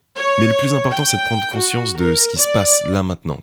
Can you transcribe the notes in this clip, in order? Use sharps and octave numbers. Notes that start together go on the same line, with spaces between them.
C#5
G5
F#4
A#4
D5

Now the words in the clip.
Mais le plus important, c'est de prendre conscience de ce qui se passe là maintenant,